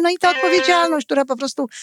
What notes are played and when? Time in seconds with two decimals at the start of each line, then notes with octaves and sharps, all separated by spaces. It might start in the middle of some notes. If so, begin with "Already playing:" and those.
0.25 D4
0.35 C4 C5
0.58 C4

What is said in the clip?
No i ta odpowiedzialność, która po prostu